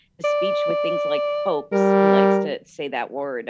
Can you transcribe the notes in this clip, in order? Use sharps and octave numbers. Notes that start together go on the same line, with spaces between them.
D5
G3 A#4